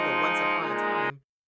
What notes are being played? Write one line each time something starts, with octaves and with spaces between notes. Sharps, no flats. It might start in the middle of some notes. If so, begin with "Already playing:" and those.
Already playing: F3 G#3 D#4
A#2 G#3 D#4